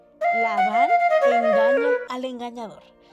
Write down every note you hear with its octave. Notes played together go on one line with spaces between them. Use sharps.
D#5
F5
F#5
F5
F5
F5
D#5
C#5
F5
D#5
C#5
A#4
B4